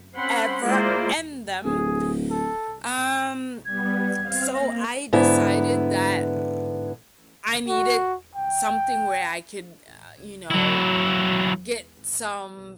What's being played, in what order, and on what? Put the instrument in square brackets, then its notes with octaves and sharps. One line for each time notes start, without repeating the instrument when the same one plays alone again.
[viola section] C4 C#4 F#5 B5 C6
G#3 A#3 E4 F4 C5 D5
[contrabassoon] D1 [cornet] G#4
[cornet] A4
[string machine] G3 B3 [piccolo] G#6
[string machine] C4 F5
[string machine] A#3 [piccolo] A#6
[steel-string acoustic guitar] G#2 D3 B3 E4
[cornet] F#4
G5
[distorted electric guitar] F#3 E4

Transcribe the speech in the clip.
ever end them. Um, so I decided that I needed something where I could, uh, you know, get some